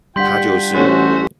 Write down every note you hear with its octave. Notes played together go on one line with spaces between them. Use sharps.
G3 D4 F4 F#5 G5 C6 G6 B6
A1 A3 C#4 F#4 C5